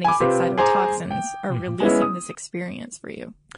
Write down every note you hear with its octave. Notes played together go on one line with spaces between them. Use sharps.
G#5 B5 D6
C3 C4 F4 B4
G#4 C5 A#5 D6
G5
G#3 B3 C#4 E4
D#6